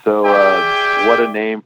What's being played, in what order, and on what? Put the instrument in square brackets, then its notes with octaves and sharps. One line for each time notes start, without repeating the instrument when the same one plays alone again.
[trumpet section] G#4 D5 E5 G5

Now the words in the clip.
so uh, what a name